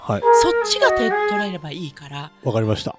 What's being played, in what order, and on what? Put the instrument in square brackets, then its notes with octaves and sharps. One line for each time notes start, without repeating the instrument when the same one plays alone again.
[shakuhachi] G#4 [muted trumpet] A#4
[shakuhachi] A#4
G#4
[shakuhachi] F#4 [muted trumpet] D#5
[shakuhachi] G#4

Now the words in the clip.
はい。そっちが手捉えればいいから、わかりました。